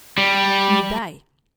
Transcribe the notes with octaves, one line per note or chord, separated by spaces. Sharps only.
G3